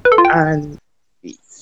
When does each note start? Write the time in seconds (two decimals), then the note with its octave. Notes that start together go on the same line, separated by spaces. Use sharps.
0.05 B4
0.12 A4
0.18 F4
0.25 G5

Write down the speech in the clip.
and